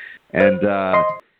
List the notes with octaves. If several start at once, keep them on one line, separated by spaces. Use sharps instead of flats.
C5
D#5 C6